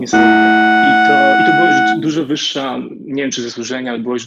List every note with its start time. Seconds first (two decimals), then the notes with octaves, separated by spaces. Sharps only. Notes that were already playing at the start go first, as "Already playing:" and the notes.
0.13 A3 E4 F#5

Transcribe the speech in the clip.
Niesamowite. I to, I to było już dużo wyższa, nie wiem czy zasłużenie, ale było już